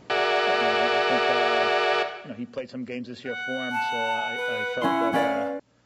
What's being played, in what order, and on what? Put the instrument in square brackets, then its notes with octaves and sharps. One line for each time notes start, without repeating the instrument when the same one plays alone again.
[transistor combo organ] F#4 G#4 A#4 D5 E5 F#5
[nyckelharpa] F#5
[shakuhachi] A5
B4
[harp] C#4 C6 [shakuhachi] E4
[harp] C#4 B4 D5 [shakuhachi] F5